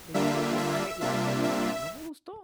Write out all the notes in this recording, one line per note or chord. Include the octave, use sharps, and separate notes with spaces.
D3 G3 A#3 D4 F4 E5
E5
C3 G3 A#3 D4 F4 E5
E5